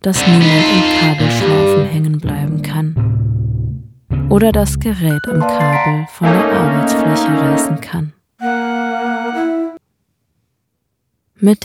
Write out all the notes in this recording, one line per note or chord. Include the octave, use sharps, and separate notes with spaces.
C2 D3
G#3 B3 D#4
F4 A4
A#2
G2 G4
D3 G3 G#3 A#3
D2 A2 C3
D2 C#3 B3
C#2
F#6
A#3 B4
D5 F5 A5 C6
C6 A6 C7
F#5 A#5 C6 B6 D7
A3 A#3 C#4 D#4
A#3 F#5
E4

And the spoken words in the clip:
dass niemand in Kabelschlaufen hängen bleiben kann oder das Gerät am Kabel von der Arbeitsfläche reißen kann. Mit